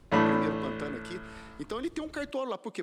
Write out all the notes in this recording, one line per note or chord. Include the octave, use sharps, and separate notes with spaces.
A1 A2 A3 D4 B5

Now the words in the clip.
o primeiro pantano aqui. Então ele tem um cartório lá, por quê?